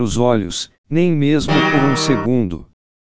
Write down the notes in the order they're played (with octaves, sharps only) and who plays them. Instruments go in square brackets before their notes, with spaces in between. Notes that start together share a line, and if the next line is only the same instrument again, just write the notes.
[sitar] D#3 F#3 G3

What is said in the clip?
os olhos, nem mesmo por um segundo.